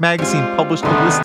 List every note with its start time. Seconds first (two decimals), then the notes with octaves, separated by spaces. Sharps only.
0.18 G3 G#3 C4 F4
0.83 C2 D3 D#3 A3 B3 D#4 A4 C6